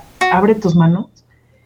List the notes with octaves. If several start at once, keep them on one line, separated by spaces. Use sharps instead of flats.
F#4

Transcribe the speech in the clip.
abre tus manos,